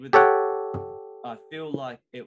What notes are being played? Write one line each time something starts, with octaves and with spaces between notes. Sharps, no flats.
G4 A4 C#5 F#5 G5